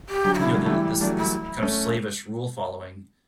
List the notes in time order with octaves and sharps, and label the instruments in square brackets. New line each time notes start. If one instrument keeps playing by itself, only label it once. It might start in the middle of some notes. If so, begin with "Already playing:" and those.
[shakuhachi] G4
[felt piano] D3 F#3
[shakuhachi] F#4
[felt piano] C#3 E3 [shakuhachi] E4
[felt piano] D3 F#3
A3
E3 G3
[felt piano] F#3 A3 [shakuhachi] D4
[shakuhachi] E4
[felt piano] A3 C#4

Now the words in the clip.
you know the, this this kind of slavish rule following